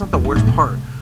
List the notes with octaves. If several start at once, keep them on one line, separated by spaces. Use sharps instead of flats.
D3
E2
D#3
A2
C3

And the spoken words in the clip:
not the worst part.